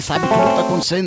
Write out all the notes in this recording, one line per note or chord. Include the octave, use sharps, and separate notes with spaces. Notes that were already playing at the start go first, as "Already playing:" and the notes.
F#4
C4
A3
C#4
C4